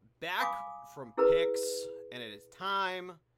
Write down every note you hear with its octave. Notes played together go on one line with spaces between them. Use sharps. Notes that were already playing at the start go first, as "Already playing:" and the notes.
F5 G#5 B5 D6 D#6
E4 G#4 A#4 B4 A#5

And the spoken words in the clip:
back from picks, and it is time.